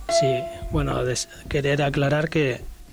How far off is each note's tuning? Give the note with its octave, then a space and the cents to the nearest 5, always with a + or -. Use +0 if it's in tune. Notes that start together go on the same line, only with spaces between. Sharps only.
F4 +0 E5 +30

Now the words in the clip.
Sí, bueno, querer aclarar que